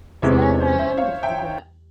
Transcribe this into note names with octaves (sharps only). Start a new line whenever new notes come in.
E2 C3 E3 G#3 C#4 C#5
C#5
C5
C5 E5
C#5 F5
E5 G5
G5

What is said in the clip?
siaran terus juga